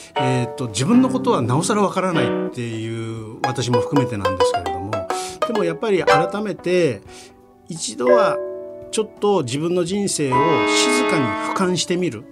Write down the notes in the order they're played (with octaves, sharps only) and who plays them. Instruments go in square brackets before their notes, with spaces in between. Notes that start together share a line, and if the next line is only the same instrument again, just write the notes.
[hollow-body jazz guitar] A4 D5 F#5 A#5
G2 C3
F#3 D#4 F#4 B4 D5 D#5
[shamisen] G#5
B4
B4
C5
B4
F5
G4
E5
F#3
D#5
G#4
[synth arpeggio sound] B4 D5 G5 C6 E6
[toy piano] F#4 D5
[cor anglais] A3 [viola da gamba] D#4 [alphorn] G#4 [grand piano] B5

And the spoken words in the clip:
えーと、自分のことはなおさら分からないっていう私も含めてなんですけれどもでもやっぱり改めて一度はちょっと自分の人生を静かに俯瞰してみる。